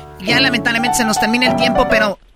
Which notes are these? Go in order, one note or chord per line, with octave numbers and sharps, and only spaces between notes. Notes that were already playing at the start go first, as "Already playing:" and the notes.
Already playing: D2
F#2 D3 A3 C#4 E4
G5
F#5 A5
G5
F#5 A5
A5
F#1 E2 B2 G3 C#4 E5 G5
E5 G5
D5 F#5
C#5 E5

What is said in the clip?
Ya lamentablemente se nos termina el tiempo, pero